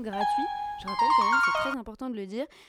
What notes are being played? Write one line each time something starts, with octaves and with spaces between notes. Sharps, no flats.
G5
G#5
C6
A#5
C6
C#6
F6
C#6
D#5